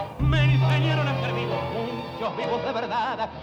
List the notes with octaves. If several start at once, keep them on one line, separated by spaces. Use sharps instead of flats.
C3 D#3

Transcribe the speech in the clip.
me enseñaron a ser vivo. Muchos vivos de verdad.